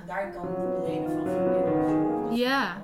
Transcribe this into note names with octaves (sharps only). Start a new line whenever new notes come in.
F4
F#3
B3
D#3
F4
F#3
B3
D#3
G#4
A#3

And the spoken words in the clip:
En daarin kan lenen van vriendinnen of zo. Of, dat Ja.